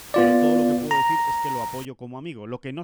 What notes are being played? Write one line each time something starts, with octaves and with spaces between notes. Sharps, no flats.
B3 F4 D5
A#5